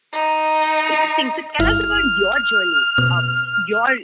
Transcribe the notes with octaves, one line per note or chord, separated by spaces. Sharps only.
D#4
G1 E4 F6
B2